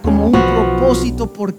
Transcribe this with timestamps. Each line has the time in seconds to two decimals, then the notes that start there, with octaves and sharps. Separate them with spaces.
0.04 D#2 C#4
0.33 B1 F3 B3 F#4